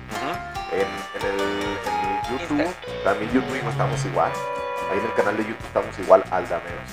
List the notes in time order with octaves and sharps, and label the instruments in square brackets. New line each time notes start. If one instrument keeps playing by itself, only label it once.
[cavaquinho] F4
G4
D5
A#4
D5
A#4
G#4
F5
[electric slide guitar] B4 C#5
D3 B3
G#4 C#5 F#5
C#3
C#3 G5
[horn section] C#4 G4 B4 D5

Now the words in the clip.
Ujú. En, en, el, en el YouTube, Insta. también YouTube digo, estamos igual. Ahí en el canal de YouTube estamos igual, Aldameros.